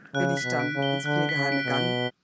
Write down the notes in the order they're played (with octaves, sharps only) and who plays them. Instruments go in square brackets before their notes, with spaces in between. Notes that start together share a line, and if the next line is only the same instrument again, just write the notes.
[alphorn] C#3 [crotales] F#6
[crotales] B6
[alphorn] B2
[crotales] D7
[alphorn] C#3
[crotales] G7
[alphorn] D3 [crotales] F#6
[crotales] B6
[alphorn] C#3
[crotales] D7
[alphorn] B2
[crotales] G7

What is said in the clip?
bin ich dann ins Pflegeheim gegangen.